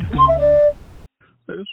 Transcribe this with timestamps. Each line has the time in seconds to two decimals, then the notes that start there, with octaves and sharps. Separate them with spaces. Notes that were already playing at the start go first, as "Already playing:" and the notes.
0.18 C6
0.28 E5
0.37 D5